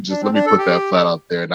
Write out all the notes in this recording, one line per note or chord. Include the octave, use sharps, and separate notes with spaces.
D4
C4
D4
A4
G4